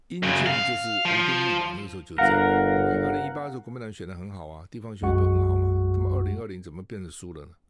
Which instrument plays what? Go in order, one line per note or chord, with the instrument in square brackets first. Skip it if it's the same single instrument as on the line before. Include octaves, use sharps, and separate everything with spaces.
[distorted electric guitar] F#2 C#3
F5
F3
[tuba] G1 [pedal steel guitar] A#4 [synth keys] F5 F#5
[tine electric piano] B1 F#2 G#3 F#4 F#5 C#6